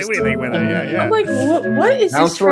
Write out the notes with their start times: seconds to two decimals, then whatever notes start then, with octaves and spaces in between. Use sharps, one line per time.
0.17 E2 C#3 F#3 A3 A4
0.54 A2 F#3 A3 B4
0.91 A2 G#3
1.27 A2 G#3 C#5
1.64 B2 A3 C#5